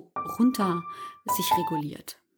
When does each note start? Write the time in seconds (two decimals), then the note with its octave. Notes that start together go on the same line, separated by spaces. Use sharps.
0.16 D6
0.61 D6
1.28 B5
1.51 A5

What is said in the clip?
runter sich reguliert.